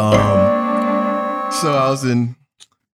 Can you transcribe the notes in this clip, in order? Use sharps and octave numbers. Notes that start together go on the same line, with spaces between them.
G#2 G#3 A#3 C4 D4 C#5 D5 C6